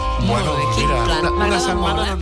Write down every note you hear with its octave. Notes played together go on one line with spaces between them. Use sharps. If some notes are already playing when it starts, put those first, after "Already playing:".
Already playing: G3 C4 D#4 F5
D#5
A#3 D#4 C5
F4
F3 A#3 D4 F4
G#4
G3 D4 F4 G4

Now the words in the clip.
Bueno, molt bé, quin mira, plan. una, una setmana molt, eh?